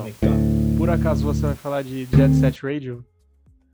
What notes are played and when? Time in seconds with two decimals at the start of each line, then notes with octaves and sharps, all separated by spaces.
0.23 D2 A2
2.13 D2 D3 C4